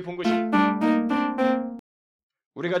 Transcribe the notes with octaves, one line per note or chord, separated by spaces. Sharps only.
A3 F4
G3 D4
A#3 D#4
C4 D4
A#3 C4